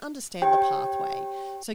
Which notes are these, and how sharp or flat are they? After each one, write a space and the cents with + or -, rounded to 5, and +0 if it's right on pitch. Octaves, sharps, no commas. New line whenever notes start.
G4 +0 C#5 -25 G5 +0